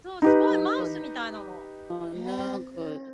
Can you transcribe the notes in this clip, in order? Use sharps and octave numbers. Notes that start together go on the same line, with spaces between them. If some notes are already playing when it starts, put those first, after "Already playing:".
D#4 G4 B4